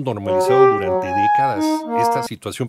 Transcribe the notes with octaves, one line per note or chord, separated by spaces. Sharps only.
F#3
G4
F#3
G#5
D#4
A#3